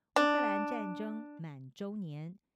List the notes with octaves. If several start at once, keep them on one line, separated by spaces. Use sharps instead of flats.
D4